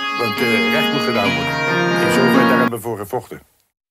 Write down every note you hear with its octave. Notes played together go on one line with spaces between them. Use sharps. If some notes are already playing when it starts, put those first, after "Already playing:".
Already playing: C#4 G#4
A#3 G#4
G#3
B4
C#3 A#4
D#3
F3
G#3
B3
A#3
C#4